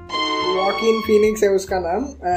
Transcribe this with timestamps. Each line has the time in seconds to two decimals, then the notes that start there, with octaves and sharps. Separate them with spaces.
0.12 D#4 F#4 A4 C6
0.56 C#6